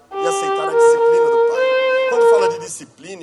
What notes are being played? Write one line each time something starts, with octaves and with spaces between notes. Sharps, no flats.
G4
A#4
A#4
C5
A#4